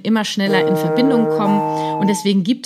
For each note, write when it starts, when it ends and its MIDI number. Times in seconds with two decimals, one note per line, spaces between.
0.47 2.20 51
0.47 1.38 70
1.44 2.19 81